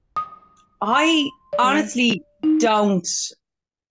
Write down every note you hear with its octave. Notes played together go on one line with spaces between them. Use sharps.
D#6
C6
D5
D#4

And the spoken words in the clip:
I honestly don't